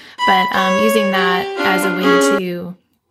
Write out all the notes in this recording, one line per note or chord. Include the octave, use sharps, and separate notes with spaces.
B5
C#5
G4
D4 F4
C#4 G#4